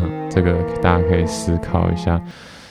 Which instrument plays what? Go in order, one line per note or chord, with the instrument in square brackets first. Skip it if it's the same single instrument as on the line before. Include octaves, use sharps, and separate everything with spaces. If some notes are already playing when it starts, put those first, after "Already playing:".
Already playing: [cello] D#3 [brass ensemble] C4
[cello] E3 [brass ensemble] A#3
[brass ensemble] A3
[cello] F3 [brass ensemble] G#3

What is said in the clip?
这个大家可以思考一下。